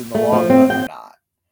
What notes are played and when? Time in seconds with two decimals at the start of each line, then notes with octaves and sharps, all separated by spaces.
0.15 A3
0.32 F3
0.50 C4
0.70 G5